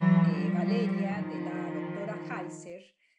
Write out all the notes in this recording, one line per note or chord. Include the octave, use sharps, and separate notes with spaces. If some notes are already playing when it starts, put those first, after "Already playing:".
Already playing: E3 F#3
F3 G3
D#3 F3